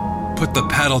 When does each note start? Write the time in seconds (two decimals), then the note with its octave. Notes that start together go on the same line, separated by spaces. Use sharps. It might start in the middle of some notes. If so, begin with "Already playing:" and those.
Already playing: F2 F3 G#3 G#5 A#5
0.54 F2 D#3 C#6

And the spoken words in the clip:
put the pedal